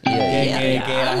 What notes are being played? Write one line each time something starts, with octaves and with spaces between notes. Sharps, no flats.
C3 G3 C4 G5
F#5
E5 G5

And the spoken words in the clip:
Y yo, Que, "Yeah, que- que la diablo".